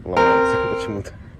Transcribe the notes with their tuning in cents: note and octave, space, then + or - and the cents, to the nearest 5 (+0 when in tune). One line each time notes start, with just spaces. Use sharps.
C4 +0 A#4 -15